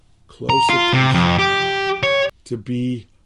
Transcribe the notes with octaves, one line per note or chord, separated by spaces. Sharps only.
A#5
F4
C3
F2
G4
C#5